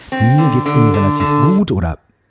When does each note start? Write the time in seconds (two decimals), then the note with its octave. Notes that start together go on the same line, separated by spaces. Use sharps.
0.12 C4
0.38 D3
0.66 D3
0.94 D3
1.20 D3